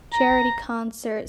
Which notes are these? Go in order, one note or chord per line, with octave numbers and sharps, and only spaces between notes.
A#5